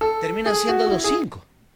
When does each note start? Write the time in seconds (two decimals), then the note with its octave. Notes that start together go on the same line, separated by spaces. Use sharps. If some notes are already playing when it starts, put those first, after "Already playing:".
0.01 A4
0.46 G#4
0.69 F#4
0.87 F#4
0.91 E4
1.04 G#4